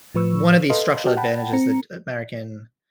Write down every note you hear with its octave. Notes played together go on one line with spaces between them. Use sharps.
A2 F3 B4 C#6 E6
A4 B4 D#5 F5 C6
F#4 G4 D#5 G5 A5 F6
F#5 G5 A5 B5
C4 A#5 C#7